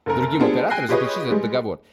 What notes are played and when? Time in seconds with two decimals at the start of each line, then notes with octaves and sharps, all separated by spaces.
0.06 F#1 A4 A#4
0.40 B3 C4 D4 F4 G4 G#4
0.70 G5 G#5 F#6 A#6 C7
0.88 F4 G4 G#4 B4 C#5 D#5
1.30 G3 G#3